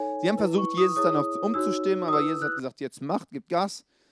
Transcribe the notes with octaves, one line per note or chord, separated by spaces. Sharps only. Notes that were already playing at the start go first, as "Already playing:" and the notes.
Already playing: D#4 A4 C#5 G#5
E4 B4
C#6
D#6
E4 G#4 C#5 D#6
D#4 F#4 C#5 E6
D#6
E4 B4 E6
F#6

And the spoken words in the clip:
Sie haben versucht, Jesus dann noch umzustimmen, aber Jesus hat gesagt, jetzt macht, gibt Gas.